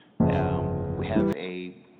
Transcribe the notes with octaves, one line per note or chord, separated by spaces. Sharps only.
G1 F2 C#3
E3 G3